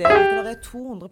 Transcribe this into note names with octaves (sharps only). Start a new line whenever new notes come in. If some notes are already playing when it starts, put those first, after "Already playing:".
E5
G#4
G4